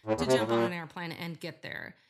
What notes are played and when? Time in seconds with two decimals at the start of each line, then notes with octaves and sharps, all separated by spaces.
0.06 A2
0.16 E2
0.26 C3
0.36 A2
0.47 A#2